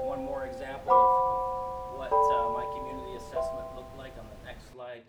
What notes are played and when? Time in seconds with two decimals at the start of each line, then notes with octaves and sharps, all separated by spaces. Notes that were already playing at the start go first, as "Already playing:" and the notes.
Already playing: C5 G5
0.88 C5 F#5 B5 D6
2.11 A4 D5 G5 B5
3.36 B4 E5 G5 C6